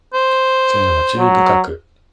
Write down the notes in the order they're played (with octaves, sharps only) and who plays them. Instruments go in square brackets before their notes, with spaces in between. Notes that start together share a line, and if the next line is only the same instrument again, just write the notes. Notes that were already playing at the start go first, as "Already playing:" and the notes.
[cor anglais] C5
[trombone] F#3